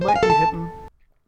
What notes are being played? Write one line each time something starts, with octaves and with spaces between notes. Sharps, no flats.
C5
G#5
F5
A4
A5